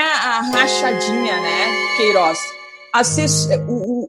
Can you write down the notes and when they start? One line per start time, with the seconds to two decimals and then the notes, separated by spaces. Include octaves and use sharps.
0.10 G#5
0.53 G#3 F#4 C5 C6
1.43 D5 C#7
3.04 G#2 D#3